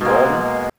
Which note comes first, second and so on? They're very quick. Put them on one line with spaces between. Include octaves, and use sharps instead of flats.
B2 A#3 G#3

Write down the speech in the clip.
Morgan.